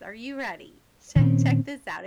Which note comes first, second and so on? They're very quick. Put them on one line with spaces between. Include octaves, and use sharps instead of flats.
D#3 A#2 C#4 C4